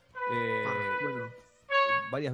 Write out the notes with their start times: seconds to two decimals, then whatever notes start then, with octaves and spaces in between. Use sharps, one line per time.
0.17 B4
1.70 C#5